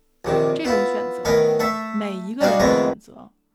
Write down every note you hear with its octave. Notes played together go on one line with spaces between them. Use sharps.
A#1 C3 D#3
B3 E4 F4
A2 D#3 B3 A#4 G#5
A3 A4 E5
G3 D4 D#4 F#4 F5
F2 D#3 G#3 A3 B3 A#5